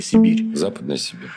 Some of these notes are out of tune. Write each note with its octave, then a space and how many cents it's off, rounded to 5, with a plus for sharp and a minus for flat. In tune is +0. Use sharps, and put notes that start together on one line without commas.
A3 +20